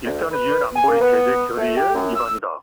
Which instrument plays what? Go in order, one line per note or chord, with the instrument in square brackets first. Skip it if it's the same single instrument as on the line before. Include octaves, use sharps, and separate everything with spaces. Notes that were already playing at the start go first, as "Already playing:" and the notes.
[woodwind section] D2
B4
G#5
A#3
B3
A3
G4
F#2
E6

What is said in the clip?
일단은 유엔 안보리 제재 결의의 위반이다.